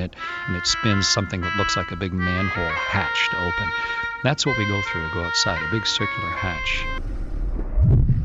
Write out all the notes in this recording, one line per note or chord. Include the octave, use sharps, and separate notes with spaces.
E4
F4
E4
F4
E4
G4
G#4
A#4
C#5
C5
A#4
C5
A#4
A#4
C5
A#4
C#5
C5
C5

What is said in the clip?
it and it spins something that looks like a big manhole hatch to open. That's what we go through to go outside, a big circular hatch.